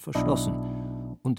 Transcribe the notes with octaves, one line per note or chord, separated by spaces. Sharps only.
B1 D4 E4 D#5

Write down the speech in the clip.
verschlossen und